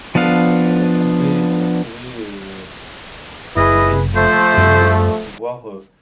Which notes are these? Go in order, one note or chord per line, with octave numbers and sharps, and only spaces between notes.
F3 B3 D4 F5
F#1 E4 G#4 B4 D#5
F3 A3 C5
F#2 G3